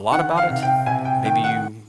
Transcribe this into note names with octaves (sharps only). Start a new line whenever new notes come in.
D#3 F#5
F5
C3
G5
C3 G#5
G5
D#3 G5
F#5